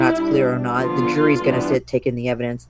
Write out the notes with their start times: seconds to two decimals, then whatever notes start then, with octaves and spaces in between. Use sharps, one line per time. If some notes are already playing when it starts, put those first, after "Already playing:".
Already playing: E4
0.11 G3 D4
0.75 D3 F3 B3 D4 F4
1.40 E3 G3 B3 D4